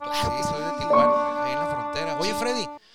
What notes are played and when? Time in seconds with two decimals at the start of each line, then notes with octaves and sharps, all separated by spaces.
0.01 D4
0.90 D5 C#6
1.75 D4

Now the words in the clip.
Claro sí, que soy de. Tijuana, ahí en la frontera. Oye. Freddy,